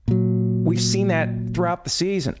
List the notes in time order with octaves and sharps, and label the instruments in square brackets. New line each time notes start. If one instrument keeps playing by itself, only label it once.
[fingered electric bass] A#2 F#3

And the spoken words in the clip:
We've seen that throughout the season.